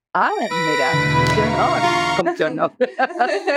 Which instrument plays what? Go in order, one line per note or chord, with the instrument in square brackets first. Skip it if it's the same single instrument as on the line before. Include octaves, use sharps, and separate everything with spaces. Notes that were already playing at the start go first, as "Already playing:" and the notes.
[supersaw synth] A#6 D7
[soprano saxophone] B4 [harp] E6
[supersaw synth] E2 B2 E4 [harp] D3 A3
[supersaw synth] F5 A#5 C#6
[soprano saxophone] F4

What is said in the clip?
Ah, mira, qué honor. Como que honor.